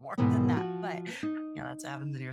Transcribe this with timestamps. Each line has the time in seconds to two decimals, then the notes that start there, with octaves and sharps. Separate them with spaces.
0.18 D#2 G#2 B2 E3 A#3 B3
0.53 F3 F#4
1.23 D#4